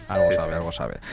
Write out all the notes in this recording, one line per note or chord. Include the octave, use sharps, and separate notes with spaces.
D5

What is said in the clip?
Algo sabe, algo sabe.